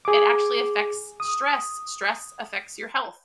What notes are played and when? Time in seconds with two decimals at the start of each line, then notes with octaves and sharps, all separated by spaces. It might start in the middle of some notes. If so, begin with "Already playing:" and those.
0.05 G#4 D6
1.20 D#6